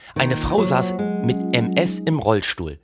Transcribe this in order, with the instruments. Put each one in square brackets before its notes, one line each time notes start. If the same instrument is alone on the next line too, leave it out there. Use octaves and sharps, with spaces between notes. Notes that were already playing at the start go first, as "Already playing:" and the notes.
[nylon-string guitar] D#3 [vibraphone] A#3
[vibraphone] F4
[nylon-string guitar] F#3 [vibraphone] C5
[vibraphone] F#5
[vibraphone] F#3 [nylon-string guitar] G#3
[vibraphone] C#4
F4
F#3
D#4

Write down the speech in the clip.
Eine Frau saß mit MS im Rollstuhl.